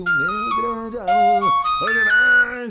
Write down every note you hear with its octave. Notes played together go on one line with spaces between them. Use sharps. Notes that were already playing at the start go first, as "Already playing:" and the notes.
F6
D#6
C#6
F5
C#6
D#6
A6
F#6